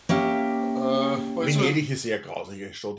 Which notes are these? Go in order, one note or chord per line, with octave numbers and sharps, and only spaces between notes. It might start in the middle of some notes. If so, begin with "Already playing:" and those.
A#3 C#4 G4 E5